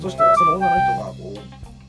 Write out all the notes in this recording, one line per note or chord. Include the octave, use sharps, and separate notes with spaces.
E5
D6
G5